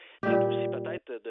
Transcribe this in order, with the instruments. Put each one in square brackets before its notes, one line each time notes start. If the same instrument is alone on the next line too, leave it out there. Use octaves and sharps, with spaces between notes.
[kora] A#2 G3 G4